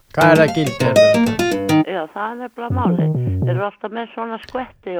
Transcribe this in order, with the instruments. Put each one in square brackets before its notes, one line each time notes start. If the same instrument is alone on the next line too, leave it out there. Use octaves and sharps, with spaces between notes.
[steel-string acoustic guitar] D#3
A3
F5
C#5
C3
D#5
A#3
A3
F4
G2
D#3
[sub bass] F#2
F3
D#3
B2
F#2
B2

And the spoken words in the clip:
Hvað er það gildi eru þeir að tala um? Já, það er nefnilega máli. Þeir eru alltaf með svona skvetti.